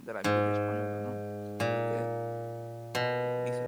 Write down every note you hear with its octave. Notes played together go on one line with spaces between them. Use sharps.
G#2
A#2
B2